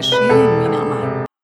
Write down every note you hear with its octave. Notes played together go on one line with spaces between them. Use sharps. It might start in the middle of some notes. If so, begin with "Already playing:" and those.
Already playing: E1 C3
B4
E1 A4
E1
C3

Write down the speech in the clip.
شیرین مینامد.